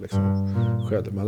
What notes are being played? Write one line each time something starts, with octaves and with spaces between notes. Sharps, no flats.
G2
A#2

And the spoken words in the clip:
liksom. Själv, men han